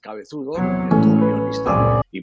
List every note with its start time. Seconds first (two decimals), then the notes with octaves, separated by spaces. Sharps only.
0.55 E2 C3 F#3
0.91 A1 E3 G#3 A3 C#4
1.22 B4
1.66 C#2 F#2 A#2 C4 G#4 D5